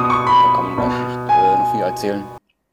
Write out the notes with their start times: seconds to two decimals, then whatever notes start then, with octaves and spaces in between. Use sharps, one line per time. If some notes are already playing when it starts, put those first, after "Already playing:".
Already playing: B2 D#6
0.10 C#6
0.27 B5
0.78 B2
1.29 G#5